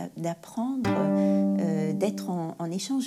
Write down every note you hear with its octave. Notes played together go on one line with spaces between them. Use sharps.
G3 D4